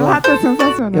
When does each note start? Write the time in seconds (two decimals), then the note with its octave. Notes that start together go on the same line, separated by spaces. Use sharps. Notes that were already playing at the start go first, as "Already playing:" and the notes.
0.24 A4 C5
0.59 F#4 D5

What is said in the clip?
Relato é sensacional.